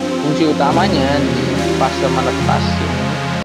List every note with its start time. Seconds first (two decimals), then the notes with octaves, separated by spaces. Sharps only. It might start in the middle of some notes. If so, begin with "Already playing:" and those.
Already playing: G2 F3 C4
0.70 E2 C3 F3 G#3 C#4
1.54 E2 E3 G3 C#4 F4
2.38 F2 C#3 F3 G#3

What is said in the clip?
Fungsi utamanya di fase menetas ini,